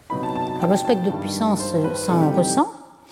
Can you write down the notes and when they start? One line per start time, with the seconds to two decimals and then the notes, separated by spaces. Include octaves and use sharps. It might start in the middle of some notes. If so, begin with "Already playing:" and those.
0.10 C3 F#3 B3 D#4 B5
0.23 A5
0.35 A5
0.47 A5
0.60 G5
0.85 A5
1.10 G2 D#3 G3 A5
1.60 C5
1.84 B4
2.09 C3 E3 G3 C4 D#4 A4
2.21 G4
2.34 G4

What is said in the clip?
Alors le spectre de puissance s'en ressent.